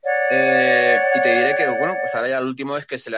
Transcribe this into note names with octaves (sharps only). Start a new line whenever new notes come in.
C#5 D5 F#5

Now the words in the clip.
Eh, y te diré que, bueno, pues ahora ya lo último es que se le